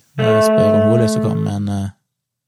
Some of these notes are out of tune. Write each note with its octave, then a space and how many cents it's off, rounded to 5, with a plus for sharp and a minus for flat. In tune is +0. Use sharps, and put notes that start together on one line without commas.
A3 -20